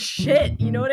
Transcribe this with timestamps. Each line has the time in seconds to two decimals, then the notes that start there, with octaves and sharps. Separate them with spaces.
0.19 D3 F#3
0.41 A1 D#2
0.59 A2 D3 A3